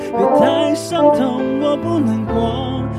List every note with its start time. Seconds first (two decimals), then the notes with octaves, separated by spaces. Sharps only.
0.13 A#3
0.22 C4
0.31 D4
0.40 E4
0.98 D4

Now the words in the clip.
别太伤痛，我不难过，